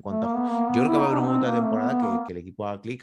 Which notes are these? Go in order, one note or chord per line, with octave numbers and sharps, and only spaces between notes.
A3
A#3
B3
A#3
B3
E4
D#4
D4
B3
C4
A#3
A3
B3
B3
A#3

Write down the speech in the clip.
cuanto a... Yo creo que va a haber un momento de temporada que, el equipo haga clic,